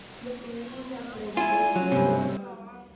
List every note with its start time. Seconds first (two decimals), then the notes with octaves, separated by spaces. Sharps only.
1.37 E4 F4 G#5
1.76 F#3 C#4
1.92 G2 C3